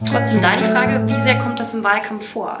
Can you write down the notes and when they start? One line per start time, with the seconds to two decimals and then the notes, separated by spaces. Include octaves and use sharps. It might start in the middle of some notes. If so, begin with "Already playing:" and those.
Already playing: A2
0.12 C#4
0.36 F#3
0.61 A3
0.86 A2
1.10 C#4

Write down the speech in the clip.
Trotzdem da die Frage, wie sehr kommt das im Wahlkampf vor?